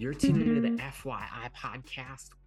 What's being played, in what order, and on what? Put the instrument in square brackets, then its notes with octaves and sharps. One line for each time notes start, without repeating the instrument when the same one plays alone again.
[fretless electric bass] C#4
D3
G#3
A3
A#3